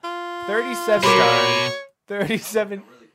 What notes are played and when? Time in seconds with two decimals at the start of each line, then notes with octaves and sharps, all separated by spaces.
0.04 F4
1.03 B2 F#4 A#4 C#5 B5 C6 D6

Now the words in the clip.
37 year stars. 37